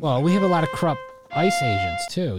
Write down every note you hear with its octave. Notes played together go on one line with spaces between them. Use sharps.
C5
F5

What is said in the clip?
Well, we have a lot of corrupt ICE agents too.